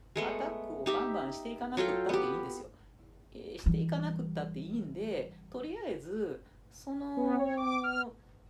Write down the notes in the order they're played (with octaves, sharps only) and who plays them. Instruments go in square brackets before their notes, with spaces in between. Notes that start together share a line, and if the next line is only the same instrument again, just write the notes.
[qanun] G#3 A3 B3
D#4 G4 E5
F#3 F4 A4 G5
B3 G4
[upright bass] E3 G3
[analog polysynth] B3
C#5
D6
F6